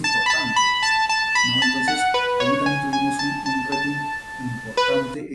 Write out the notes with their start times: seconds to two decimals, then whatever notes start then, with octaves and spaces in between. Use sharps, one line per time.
0.04 A5
0.26 B5
0.30 A5
0.56 B5
0.83 A5
1.09 A5
1.35 B5
1.62 A5
1.88 F#5
2.14 B4
2.40 C#5
2.66 G#5
2.93 G#5
3.19 A5
3.46 A5
3.72 A5
4.77 B4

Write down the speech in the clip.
importante, ¿no? Entonces, allí también tuvimos un, reto importante